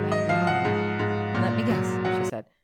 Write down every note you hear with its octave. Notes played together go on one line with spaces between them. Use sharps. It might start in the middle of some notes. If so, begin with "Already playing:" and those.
Already playing: G#2 F#3
D#5
F3 F5
F#5
G#2
G#2
A#2
F#3
F#3 F#5